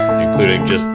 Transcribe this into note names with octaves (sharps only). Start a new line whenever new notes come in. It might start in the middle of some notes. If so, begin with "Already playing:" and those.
Already playing: A2 E5
A3
C#3
A3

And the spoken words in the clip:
including just